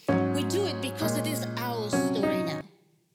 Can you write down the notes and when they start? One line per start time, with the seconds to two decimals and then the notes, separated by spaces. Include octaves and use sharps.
0.08 G#2 F#3 C#4
1.01 A#2 G#3
1.93 C3 F#3 C#4
2.23 D#4